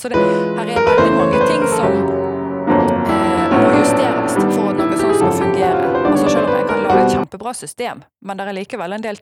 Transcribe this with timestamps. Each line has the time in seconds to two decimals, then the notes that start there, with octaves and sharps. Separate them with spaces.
0.13 E3 G#3 C#4 F4 B4
0.76 A#4
0.87 B4
0.98 F#1 E2 C#3 E3 A3 C5
1.19 C#5
1.33 B4
1.41 C5
1.61 A#4
1.72 A4
1.83 F#2 C#3 F#3 G4
2.67 G1 F2 D3 F#3 A#3
3.09 E4
3.24 E4
3.37 E4
3.51 A#1 A2 F#3 B3 C#4
3.73 D4
4.36 D#3 G3 B3
4.78 E4
4.99 G4
5.09 G#4
5.21 G#1 F#2 C#3 F3 A4
5.41 G4
5.62 F#4
5.73 F4
5.84 B4
5.95 C5
6.05 D#2 D3 G3 B3 D4 D5
6.15 C#5
6.26 D5
6.36 C5
6.47 B4
6.69 A#4
6.90 B2 G3 C4 F#4